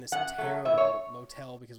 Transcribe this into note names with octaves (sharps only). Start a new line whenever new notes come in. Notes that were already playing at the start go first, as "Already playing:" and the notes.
F#2 F#5
F#3 A3
A2 E5
C#5